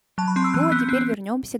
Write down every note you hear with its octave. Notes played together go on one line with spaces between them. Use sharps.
F#3 A5
B5
C4 C6
E6
E3 F#6
E6
B3 F#6
G6
C4 F#6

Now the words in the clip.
Ну а теперь вернемся